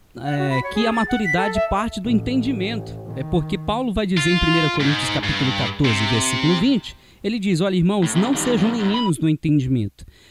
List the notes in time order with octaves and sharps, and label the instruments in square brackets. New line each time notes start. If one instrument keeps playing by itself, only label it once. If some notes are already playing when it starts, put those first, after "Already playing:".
[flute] F#5
F#4
B5
C#5
G#4
A6
F#5
B6
A4
E5
[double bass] A1
D#3
[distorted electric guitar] F4
G#2
G2
C3
[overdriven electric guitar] A2
G#2 C3
D#3 G3
F#2 B2
G#2
B5